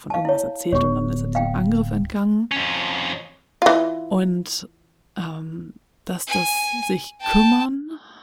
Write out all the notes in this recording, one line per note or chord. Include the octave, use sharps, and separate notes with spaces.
F5 A5
E4 C#5
D1 B3 G4 C#5
F5 G5
F2 C#4
E3 F4
G#5
G5 A5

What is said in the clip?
von irgendwas erzählt und dann ist er diesem Angriff entgangen. Und ähm, dass das sich kümmern